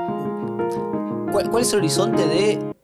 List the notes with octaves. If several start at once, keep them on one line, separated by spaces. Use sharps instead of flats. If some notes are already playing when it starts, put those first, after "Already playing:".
Already playing: F3 F5 A#5
G#3
G#3
A#2
F3 F4 A#4
G#3
G#3 D#4 G#4
A#2
F3 F4
G#3
G#3
C#3
F3 F4
G#3 D#4 G#4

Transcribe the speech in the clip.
cuál, cuál es el horizonte de